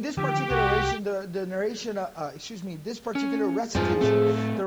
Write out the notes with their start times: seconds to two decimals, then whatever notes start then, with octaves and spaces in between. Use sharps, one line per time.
0.17 D3 D#3 F3 G4
0.50 C2 F#4
3.15 C#4
3.75 F2 G#2 F3 G3 F4 G#4
4.01 A2 A3 C4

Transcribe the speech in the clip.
this particular narration, the, the narration, uh, uh, excuse me, this particular recitation, the